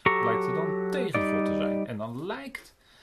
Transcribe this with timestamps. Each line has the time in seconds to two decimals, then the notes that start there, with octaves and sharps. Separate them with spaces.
0.06 F#3 G4 A4 A#5 C#6
1.15 G3 D#4 D5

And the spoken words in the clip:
blijkt er dan tegen God te zijn. En dan lijkt